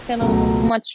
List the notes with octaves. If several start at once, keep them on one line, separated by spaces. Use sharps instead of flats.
C#2 B2 F#3 A3 A#4